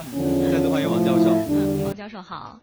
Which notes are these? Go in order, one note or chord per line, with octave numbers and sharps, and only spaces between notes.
E2 D3 F3 C#4
A2 F3
E4
E2 D3 G3 D4